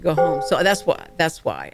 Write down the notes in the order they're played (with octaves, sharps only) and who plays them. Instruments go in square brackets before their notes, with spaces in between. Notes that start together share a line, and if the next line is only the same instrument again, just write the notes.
[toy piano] G#4 C5 G5